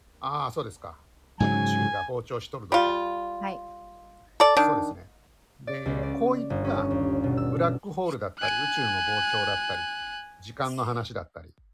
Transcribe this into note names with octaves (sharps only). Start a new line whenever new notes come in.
G#2 C#3 F#3 G#5
G3 F4
A4 D5
D#3 D4
D5
C#2
D5
G1
C#4
D#2
B2
E6
G#5 F#6